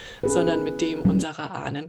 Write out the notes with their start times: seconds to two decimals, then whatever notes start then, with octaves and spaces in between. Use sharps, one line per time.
0.23 C#4 G#4 B4
0.47 E4
1.05 F#3 G3 C#4